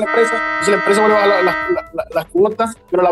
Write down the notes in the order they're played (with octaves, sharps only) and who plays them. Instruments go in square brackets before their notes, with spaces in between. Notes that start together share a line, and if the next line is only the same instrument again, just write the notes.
[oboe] D#4 [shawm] E5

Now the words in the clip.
la empresa, entonces la empresa vuelve a las la, la, la, cuotas, pero a la